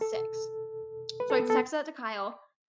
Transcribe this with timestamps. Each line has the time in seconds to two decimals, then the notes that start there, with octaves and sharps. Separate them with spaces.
0.01 A4
1.20 B4
1.30 A4
1.40 B3
1.50 A4